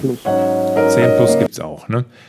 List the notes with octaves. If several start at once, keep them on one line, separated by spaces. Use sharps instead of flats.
G#2 F#3 C#4 C#5 F#5
G#2 F#3 C#4 A#4 D#5
A#4 D#5
C#3 A#3 C#4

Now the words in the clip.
10 plus. 10 plus gibt's auch, ne?